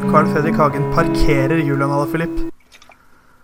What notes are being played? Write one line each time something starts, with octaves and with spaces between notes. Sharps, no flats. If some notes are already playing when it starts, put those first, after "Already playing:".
Already playing: C#3 G3
E2
E2 A3
C#3 G#3
E3 G#3